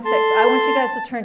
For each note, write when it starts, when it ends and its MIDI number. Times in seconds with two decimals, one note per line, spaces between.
0.05 0.73 69
0.05 1.04 81
0.05 0.91 84